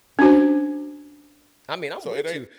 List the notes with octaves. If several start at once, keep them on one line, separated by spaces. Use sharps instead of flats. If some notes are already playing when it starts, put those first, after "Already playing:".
C#4 D4 F#4 C5